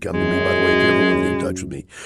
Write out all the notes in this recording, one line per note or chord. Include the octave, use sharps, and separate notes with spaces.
F#2 G#3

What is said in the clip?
come to me. By the way, if you ever want to get in touch with me,